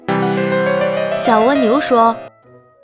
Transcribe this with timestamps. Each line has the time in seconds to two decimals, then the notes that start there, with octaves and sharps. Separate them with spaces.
0.08 C3 E3 G3 G5
0.22 F#5
0.37 C5
0.52 C5
0.66 C#5
0.81 D5
0.97 D#5
1.12 E5
1.25 F5
1.41 E5
1.55 D#5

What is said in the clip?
小蜗牛说